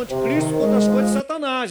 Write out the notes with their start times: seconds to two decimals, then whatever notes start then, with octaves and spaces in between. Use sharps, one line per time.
0.10 C3
0.35 D#3
0.61 G#3
0.87 F3